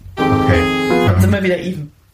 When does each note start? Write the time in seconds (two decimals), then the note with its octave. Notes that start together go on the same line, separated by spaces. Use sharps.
0.18 F2 D#3 G#3 C4 G4
0.54 G#4
0.89 F3 B3 F4 B4